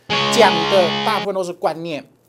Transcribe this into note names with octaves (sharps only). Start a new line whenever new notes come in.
G#3 C#5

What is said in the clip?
讲的大部分都是观念、